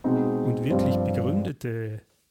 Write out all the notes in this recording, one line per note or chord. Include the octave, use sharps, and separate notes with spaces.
B2 G#3 C4 D#4
G2 F3 C4 G4 C5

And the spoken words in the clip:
und wirklich begründete